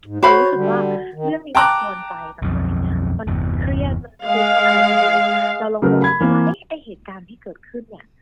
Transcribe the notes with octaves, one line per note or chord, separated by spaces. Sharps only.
G#2
F#4 C5 C#5 B5
D3 G3
D#3
G5 A5 A#5 D6 F#6
B1 F2
G1 E2
G#3 F5
C#3 F#3 A3 A#4 B4
B5 G#6
E3 A#3 C4